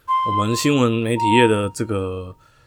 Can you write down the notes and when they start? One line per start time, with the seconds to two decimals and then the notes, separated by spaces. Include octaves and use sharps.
0.08 C6
1.16 A#5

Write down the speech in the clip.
我们新闻媒体业的这个